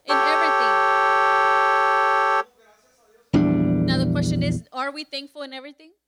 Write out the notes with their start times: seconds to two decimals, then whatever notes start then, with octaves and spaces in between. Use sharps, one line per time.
0.09 G4 A4 C#5
3.33 A#1 E2 G3 D4